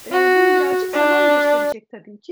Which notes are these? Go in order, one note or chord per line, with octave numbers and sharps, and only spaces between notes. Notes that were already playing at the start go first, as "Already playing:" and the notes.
F#4
D4